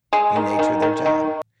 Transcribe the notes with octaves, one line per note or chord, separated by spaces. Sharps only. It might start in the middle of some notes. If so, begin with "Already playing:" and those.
G#3
D#3
D#3
D#3
D#3